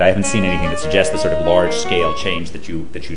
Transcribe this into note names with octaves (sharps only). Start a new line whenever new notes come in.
C#4
C#4
D5
D#3
D#4
D#4
A#3
F#4
C#5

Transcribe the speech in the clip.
I haven't seen anything that suggests the sort of large-scale change that you that you